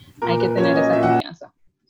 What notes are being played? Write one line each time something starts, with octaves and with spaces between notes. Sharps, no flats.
A#2 A#4
B4
F#3 C#4 C#5
D#5
A#2 E5
F#5